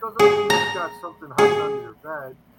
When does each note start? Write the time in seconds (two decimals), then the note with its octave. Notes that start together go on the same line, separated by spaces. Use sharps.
0.19 G#4
0.50 A#5
1.38 G#4